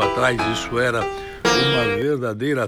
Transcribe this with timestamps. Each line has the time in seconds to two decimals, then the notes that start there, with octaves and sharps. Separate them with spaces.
0.01 E4 G4 B4
0.38 F2 E4 G#5
1.01 G4
1.45 D3 E3 F3 A#3